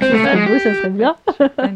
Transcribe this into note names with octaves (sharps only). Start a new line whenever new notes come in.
C4
A3
C#4
G#3
G4